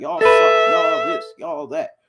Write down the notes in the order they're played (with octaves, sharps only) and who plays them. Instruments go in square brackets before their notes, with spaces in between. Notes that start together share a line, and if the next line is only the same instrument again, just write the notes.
[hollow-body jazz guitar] A4 B4 [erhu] E5